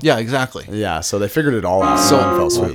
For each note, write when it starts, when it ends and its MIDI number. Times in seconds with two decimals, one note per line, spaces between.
1.80 2.41 42
1.80 2.38 58
1.80 2.38 61
1.80 2.17 62
1.80 2.41 72
1.80 2.38 87
2.30 2.63 65
2.51 2.65 42
2.51 2.65 47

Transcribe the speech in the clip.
Yeah, exactly. Yeah, so they figured it all out in So, one fell swoop.